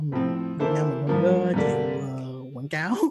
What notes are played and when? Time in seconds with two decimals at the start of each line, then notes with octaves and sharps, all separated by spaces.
0.12 A2 F3 C4
0.59 E3 A#3 E4 A4 C5
1.07 G2 F3 A#3
1.54 G2 D3 G3 A#3